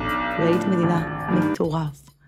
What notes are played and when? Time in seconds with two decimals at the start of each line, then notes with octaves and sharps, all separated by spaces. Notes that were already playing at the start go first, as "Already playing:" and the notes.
Already playing: B1 D4
0.38 A2 F3
0.83 G#1
1.28 G2 D#3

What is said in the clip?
להיט מדינה מטורף,